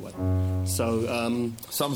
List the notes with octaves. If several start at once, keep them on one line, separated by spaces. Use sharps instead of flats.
F#2